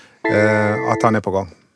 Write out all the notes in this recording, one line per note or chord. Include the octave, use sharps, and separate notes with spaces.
E4 A4 A5 A6 B6 C7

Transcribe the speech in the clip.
uh, at han er på gang.